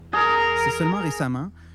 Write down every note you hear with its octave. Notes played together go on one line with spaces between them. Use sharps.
G#4 A#4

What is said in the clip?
C'est seulement récemment,